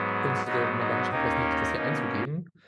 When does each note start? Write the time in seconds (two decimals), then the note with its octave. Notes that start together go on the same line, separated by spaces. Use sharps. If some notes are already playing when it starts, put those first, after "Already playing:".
Already playing: G#2 F#3 B3
0.45 G#2 F#3 B3 D#4
0.78 D#4
1.09 D#2 D#3 A#3 C#4 D#4
1.74 B2 A#3 C#4